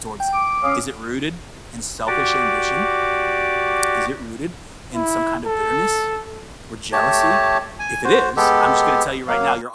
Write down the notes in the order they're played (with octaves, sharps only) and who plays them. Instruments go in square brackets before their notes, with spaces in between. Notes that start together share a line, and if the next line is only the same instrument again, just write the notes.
[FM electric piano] G5
[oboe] D6
[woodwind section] C#4 F5 D#6
[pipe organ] F#4 G4 D5 D6
[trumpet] E4
A4
[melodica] A3 G4 C#5 A5
G#5
F#4 C5
G#3 B3 G4 A4
F#3 A#3 F5